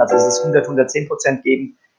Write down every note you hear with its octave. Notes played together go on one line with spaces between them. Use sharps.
D#4 F#4 B4 D5 F#5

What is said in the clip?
also es ist 100, 110 Prozent geben.